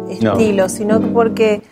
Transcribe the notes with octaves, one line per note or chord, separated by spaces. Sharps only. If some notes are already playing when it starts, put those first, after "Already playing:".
Already playing: A2 F#3 A3
C2 A#2 G3 A#3 D4
G2 D#3 G3 C4 D#4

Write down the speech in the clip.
No. estilos, sino que porque